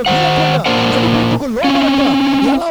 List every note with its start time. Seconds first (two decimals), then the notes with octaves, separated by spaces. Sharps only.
0.06 D#3 C5 F#5
0.66 A#2 A#3 D4 A#4 C5 F#5
1.64 C4 C#4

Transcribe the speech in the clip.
వినకుండా నడిపింపుకు లోబడక ఎలా